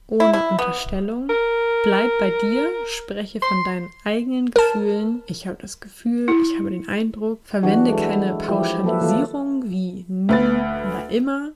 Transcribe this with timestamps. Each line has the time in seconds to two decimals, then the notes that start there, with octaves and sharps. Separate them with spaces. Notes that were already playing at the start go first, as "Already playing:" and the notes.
0.20 E4
0.33 E4
0.59 B3
1.30 A#4
3.42 C6
4.56 A#4 A5
6.28 E4
7.63 E3 F#3 D4 F#4 G4
7.88 G#3 E4 A4
8.49 F3 E4 G4
8.84 F#3 A#3 A4 B4 E5
9.01 D#3 A#3 F4 A4
10.29 D2 B4 A6